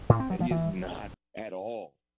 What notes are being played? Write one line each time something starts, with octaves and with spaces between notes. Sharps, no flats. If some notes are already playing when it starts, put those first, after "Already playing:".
A2
C4
F#3
F3
E3